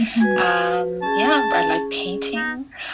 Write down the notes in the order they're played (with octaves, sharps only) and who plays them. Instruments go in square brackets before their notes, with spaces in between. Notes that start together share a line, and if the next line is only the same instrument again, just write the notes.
[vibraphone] F#4 B4 [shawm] G#5
[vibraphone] C#4 G#4 [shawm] A5
[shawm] D#4